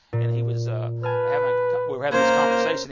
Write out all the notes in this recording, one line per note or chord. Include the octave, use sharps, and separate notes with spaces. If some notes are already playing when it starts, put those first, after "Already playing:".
A#2
B4 G#5 A5 F6
A#3 C#4 A#4 C5 C#6 G#6